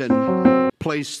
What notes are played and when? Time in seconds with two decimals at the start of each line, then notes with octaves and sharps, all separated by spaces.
0.10 C4
0.27 F#3
0.45 C4